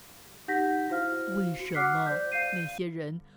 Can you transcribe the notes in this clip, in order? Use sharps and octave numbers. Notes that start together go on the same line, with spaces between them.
D#4 G4 F#5 G6 A#6 B6
E4 F#4 C5 F5 F6
F#4 C#7
F#5 D6 F6 F#6 B6 C7
C5 D5 G6
F5 G6 C7 D#7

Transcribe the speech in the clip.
为什么那些人